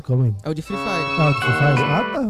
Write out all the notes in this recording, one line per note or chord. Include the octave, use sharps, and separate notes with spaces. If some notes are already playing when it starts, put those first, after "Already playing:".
C#3 C#6 E6
D#2 F#5 C6
G3 A3 B4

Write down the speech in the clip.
Calma aí. É o de Free Fire. Ah, o de Free Fire? Sim. Ah, tá.